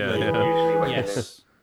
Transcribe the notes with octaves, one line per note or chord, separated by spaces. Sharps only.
E3 G#4 B4